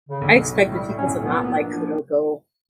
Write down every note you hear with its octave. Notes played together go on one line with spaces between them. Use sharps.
C#3
B1 D3
B1
A2
A2 G3
A2
C#4
B1
F3 B3
A#3
D4
F3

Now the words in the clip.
I expected people to not like Kuroko,